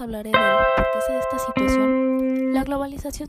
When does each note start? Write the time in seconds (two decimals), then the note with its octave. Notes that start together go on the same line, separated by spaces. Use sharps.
0.34 C5 E5 G5
1.57 C4